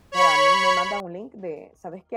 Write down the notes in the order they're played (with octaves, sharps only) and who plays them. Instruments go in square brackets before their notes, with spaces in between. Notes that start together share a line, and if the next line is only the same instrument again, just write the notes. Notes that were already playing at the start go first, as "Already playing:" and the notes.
[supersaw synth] C#5 B5 C#6